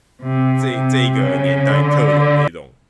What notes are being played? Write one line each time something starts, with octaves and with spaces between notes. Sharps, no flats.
C3
C3
C#3
D3